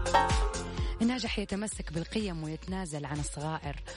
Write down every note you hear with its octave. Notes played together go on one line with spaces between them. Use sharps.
A4 C#5 G5 A#5